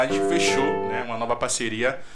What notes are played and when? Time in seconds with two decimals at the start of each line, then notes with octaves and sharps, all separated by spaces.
0.10 G2
0.48 A4